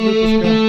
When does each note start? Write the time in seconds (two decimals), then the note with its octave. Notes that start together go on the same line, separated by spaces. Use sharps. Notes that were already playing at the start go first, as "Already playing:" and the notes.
Already playing: A3
0.44 A3